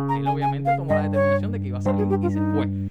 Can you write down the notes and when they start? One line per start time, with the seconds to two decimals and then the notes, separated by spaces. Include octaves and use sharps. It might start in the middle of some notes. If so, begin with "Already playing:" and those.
Already playing: C#3
0.09 A#5
0.26 G#5
0.42 G#5
0.66 F5
0.89 G2 D#5
1.14 C#5
1.85 G2 C5
1.98 G#4
2.10 G4
2.22 F4
2.34 D#4